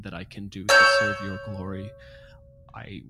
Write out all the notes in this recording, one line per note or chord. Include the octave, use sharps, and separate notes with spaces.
C#5 E6 G6